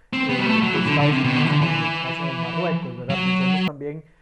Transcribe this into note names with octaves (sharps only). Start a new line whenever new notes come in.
C4
B3
G3
A3
F#3
E3
D3
D3
C3
B2
D3
E3
D3
E3
F#3